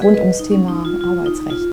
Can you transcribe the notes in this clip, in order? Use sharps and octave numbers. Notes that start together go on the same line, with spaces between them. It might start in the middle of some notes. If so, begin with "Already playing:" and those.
G#4 B4
B4 D#5
D#4
C#4
D#4
F4
F4
D#4
F4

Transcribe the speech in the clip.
rund ums Thema Arbeitsrecht.